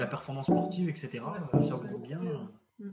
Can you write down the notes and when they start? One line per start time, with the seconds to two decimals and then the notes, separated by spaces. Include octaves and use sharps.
0.48 F3 A3 D4 F#4
1.54 C#3 E3 A3 D4